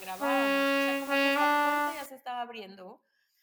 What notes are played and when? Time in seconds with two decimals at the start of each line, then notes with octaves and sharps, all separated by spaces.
0.23 C#4
1.09 C#4
1.37 D4